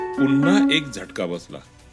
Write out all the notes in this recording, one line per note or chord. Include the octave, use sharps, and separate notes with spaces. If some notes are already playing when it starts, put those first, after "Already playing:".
Already playing: F#4 A5
C#4
C#4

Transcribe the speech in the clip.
पुन्हा एक झटका बसला.